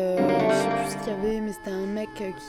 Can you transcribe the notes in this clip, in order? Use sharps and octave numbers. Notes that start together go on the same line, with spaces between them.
D3 G3 A#3 C4 D#4
A#3
A3
G3
A#3
A#3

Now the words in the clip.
euh, je sais plus ce qu'il y avait, mais c'était un mec qui.